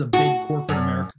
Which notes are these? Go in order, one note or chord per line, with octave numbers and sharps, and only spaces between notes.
F#4
F#2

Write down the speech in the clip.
a big corporate America